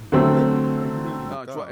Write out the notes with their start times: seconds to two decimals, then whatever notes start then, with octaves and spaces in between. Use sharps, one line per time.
0.12 D3 F#3 A3 C4